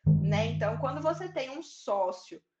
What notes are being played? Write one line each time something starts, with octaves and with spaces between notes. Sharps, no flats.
G2 D#3 G#3